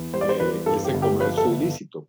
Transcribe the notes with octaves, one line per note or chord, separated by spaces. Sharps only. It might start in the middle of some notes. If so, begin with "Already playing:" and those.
Already playing: E2
G3 C5
D5
C5
E2 B4
G2 A4
G4
G1
G4
F3 B4
A4
G1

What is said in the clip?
eh, ese comercio ilícito.